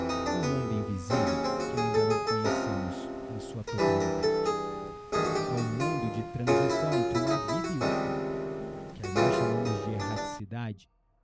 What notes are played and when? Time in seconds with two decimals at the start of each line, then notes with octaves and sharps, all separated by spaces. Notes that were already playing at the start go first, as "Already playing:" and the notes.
Already playing: F2 C3 E3
0.09 D#4
0.26 D4
0.43 B3
1.10 D#2 C#3 F#3 C4
1.27 C#4
1.44 C4
1.60 F#4
1.77 G#4
1.94 A4
2.10 G#4
2.27 A4
2.45 C#2 C3 F3 A#4
3.68 A#4
3.78 G2 E3 G3 B4
4.00 A#4
4.23 A4
4.46 G#4
5.12 A1 G2 D#3 G#4
5.25 F#4
5.36 G4
5.57 F#4
5.80 F4
6.47 F#2 C#3 F#3 F4
6.70 E4
6.92 F4
7.15 E4
7.27 E4
7.30 D#4
7.48 E4
7.64 F#4
7.81 C#2 C3 D#3 G3
9.04 F#4
9.16 F#2 C#3 E3 G3 F4
9.32 F4
9.65 D#4
10.00 D4
10.17 D4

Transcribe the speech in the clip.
um mundo invisível que ainda não conhecemos em sua totalidade. É um mundo de transição entre uma vida e outra, é o Uhum. que nós chamamos de erraticidade.